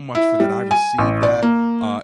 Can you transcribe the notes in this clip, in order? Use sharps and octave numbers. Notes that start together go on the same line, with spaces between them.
E4
G3
G#5
A1
D5
A#3